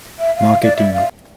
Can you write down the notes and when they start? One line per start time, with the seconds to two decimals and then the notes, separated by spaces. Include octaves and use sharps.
0.19 E5
0.36 F5
0.63 D5
0.76 E5
0.94 F5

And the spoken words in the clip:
マーケティング。